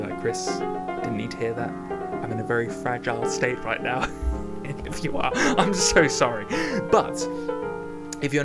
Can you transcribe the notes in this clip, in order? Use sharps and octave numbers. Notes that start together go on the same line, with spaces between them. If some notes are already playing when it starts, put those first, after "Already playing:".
Already playing: E2 C#3 F#3
F4
F#4
E2 C#3 F#3 F4 G4
F#4 G#4
F#4
F4
F#4
E2 C#3 F#3 F4
E2 C#3 F#3
G4
F#4
F#2 D#3 G3 F4
F#4
F#2 D#3 G3
G#4
F#2 D#3 G3 G4 A4
F#2 D#3 G3
G#2 F3 G#3
G#2 F3 G#3
B4
G#2 F3 G#3 G#4 A#4
C5
A4 B4
G#4 A#4
G#2 F3 G#3 G4 A4
G2 D3 F3 A4 B4
A#4 C5
A#4 C5
G2 D3 F3 C5
B4
A#4
A4 B4
G2 D3 F3 G#4 A#4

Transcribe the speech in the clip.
like, Chris, I didn't need to hear that. I'm in a very fragile state right now. if you are, I'm so sorry. But if you're